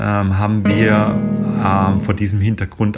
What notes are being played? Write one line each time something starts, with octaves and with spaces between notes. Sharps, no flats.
D#1 G#3